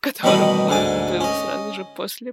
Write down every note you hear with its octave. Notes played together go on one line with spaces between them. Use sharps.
A1 B2 D#3 G3 D#5 B5
D2 G#2 D3 G#5 D6
C#4 D#5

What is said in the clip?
котором он был сразу же после